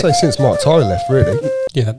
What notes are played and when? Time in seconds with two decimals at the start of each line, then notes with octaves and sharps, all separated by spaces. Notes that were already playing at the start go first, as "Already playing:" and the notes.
0.08 F5
0.23 D5
0.37 D5
0.52 D5
0.62 C5
0.71 D5
0.82 F5
1.11 D5
1.32 A#4
1.42 C5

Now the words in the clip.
say since Mark Tyler left, really. Yeah.